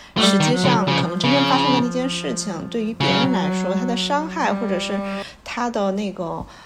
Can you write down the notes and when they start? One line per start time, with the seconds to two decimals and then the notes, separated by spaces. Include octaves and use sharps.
0.17 G3 A3
0.40 D#3
0.53 F#3
0.65 D3
0.88 C#3 F3
1.24 C#3
3.01 C#3 F#3
4.43 G3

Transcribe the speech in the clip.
实际上可能真正发生的那件事情，对于别人来说，他的伤害或者是他的那个。